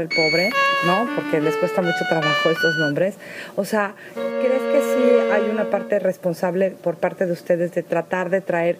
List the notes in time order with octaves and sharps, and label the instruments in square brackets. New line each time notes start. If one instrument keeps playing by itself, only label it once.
[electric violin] C#7
C#5
D4
A4
F#5
D5
F#6
[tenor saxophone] A#3 [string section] C#5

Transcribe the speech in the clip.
el pobre, ¿no? Porque les cuesta mucho trabajo estos nombres. O sea, ¿Crees que sí hay una parte responsable por parte de ustedes de tratar de traer